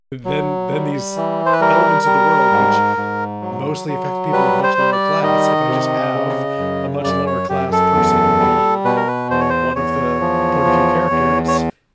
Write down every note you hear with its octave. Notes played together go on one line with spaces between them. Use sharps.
F#3
G3
E3
C5
B4
G3 A#4
G3
G#2
G#2
F#3
F#3
G3 B4
C5
G3
D5
D#3 D#5
C3
C#3
F#2
F#2 D5
C#5
F#2 G4
A4
E2
G3
B2 B4
A#4
B4
E2 C5
C#5
C5
E2 C#5
F3
E2
E2
C#5